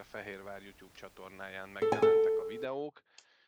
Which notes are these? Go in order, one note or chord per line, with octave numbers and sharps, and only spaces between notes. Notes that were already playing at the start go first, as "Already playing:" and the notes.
A4
G#5
A4